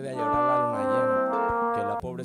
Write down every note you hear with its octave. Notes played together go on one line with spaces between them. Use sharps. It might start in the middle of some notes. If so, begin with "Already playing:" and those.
D4
C4
A#3